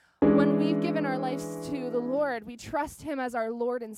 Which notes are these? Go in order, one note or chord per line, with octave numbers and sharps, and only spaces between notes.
E3 G#3 C#4 D4 E4 G#4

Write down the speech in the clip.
when we've given our lives to the lord we trust him as our lord and